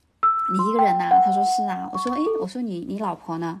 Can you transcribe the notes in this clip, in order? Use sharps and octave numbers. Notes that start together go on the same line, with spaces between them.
E6
C6
G5
F#5
C#6
A4